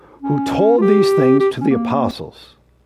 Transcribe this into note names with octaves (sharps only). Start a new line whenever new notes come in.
C#4
F4
G4
G4
C#4
A#3